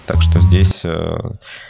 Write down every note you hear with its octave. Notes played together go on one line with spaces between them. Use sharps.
E2
F#2